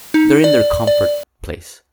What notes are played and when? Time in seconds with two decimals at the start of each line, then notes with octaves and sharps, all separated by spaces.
0.14 D#4
0.44 D5
0.87 D5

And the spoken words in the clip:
they're in their comfort place.